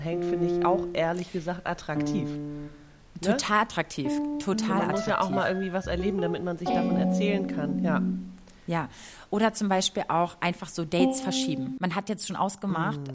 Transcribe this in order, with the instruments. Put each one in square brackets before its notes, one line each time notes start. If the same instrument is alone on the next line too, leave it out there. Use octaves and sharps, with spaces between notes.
[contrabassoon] F3
[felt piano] D3
[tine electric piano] D4
A3
E5
F5
G#6
C2
F#4
G#4
[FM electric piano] F#3 A#3 C4 C#4 F#4
C4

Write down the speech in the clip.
hängt, finde ich auch ehrlich gesagt attraktiv. Ne? Total attraktiv, total man attraktiv. Man muss ja auch mal irgendwie was erleben, damit man sich davon erzählen kann, ja. Ja, oder zum Beispiel auch einfach so Dates verschieben. Man hat jetzt schon ausgemacht, mm.